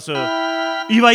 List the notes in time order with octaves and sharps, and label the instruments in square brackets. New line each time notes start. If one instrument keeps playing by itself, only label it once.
[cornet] E4 [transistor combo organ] G5 B5 F6